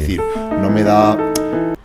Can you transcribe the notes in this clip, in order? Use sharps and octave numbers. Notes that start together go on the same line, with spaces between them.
A4
A3
D#4
E3
D#4
D#4
A4
D#4
E3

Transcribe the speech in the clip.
decir, no me da